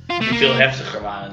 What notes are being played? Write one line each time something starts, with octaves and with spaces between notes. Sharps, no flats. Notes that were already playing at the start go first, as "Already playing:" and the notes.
F4
A3
A#3